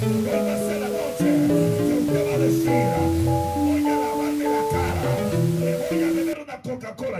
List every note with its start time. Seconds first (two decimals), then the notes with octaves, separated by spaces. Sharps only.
0.02 A3 G#4
0.31 G#3 B4 E5
0.61 G#4
0.90 B4 E5
1.20 F3 D4
1.49 E3 G#4 D5
1.79 F3 D4
2.08 D3 G#4 D5
2.33 B2
2.38 C3 E4
2.67 B2 B4 D5 G#5
2.96 F2 E4
3.26 B4 D5 G#5
3.56 D4
3.85 A4 D5 A5
4.15 D4
4.43 A4 D5 A5
4.73 F2 F4
4.82 E2
4.88 F2
5.03 C3 B4 D5
5.17 G#3
5.32 E3 F4
5.61 B4 D5
5.91 F3 E4